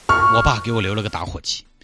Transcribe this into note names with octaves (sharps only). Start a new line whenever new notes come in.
C#6 F6